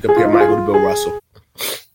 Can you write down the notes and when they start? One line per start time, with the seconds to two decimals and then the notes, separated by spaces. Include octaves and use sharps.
0.09 G#4
0.16 F4
0.25 D#4
0.33 F4
0.40 G#4
0.48 F4
0.74 G#4